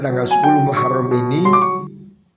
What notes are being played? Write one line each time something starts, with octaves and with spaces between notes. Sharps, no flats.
F#3
G#5
F#3 G5
F#3 C#6
B2
F#3 C6
D6
C#6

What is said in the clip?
tanggal 10 Muharram ini